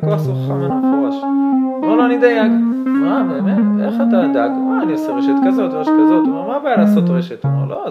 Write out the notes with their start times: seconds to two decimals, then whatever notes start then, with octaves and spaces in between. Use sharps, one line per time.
0.02 D#3
0.25 C3
0.47 C#3
0.70 C4
0.83 C4
0.92 C#4
1.22 C#4
1.52 C4
1.82 D#4
2.01 C4
2.12 C#4
2.42 A#3
2.72 C4
2.86 C4
2.94 C#4
3.17 C4
3.40 G3
3.58 A#3
3.62 G#3
3.92 A#3
4.22 C#4
4.52 C4
4.82 D#4
5.12 C#4
5.42 C4
5.87 D#4
6.25 C4
6.31 C#4
6.77 G#3
6.99 F3
7.44 C#3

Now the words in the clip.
כוח סוך חכם מפורש. הוא אומר לו, אני דייג. הוא אומר, אה, באמת? איך אתה דג? הוא אומר, אני עושה רשת כזאת ורשת כזאת. הוא אומר, מה הבעיה לעשות רשת? הוא אומר, לא,